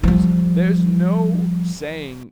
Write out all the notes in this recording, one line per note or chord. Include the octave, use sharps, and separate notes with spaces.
F3 G3